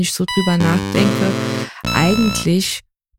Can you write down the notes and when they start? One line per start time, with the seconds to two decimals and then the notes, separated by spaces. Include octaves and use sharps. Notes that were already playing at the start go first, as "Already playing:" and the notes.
0.28 B5
0.60 G2
0.95 A2 C3
1.84 A#1 E6